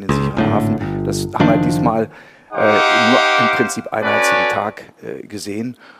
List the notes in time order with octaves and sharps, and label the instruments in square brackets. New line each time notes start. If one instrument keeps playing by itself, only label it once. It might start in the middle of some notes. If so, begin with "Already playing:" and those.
[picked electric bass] C#2
G#1 A2 D3
G1
F#1 D#3 F3 D4
[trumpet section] D#4 G4 C5 F5 F#5 D6
C#4 F#4 A4 B4 D5